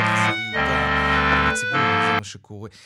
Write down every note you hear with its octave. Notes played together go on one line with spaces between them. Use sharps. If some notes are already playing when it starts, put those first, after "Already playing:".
Already playing: A2 F3 G#3
F#5
D2 D3 G3 C4 D#5
B4
G#2 F3 A#3 A4